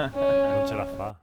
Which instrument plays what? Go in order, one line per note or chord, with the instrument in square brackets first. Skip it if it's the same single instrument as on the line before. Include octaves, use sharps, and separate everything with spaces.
[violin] C#4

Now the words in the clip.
non ce la fa.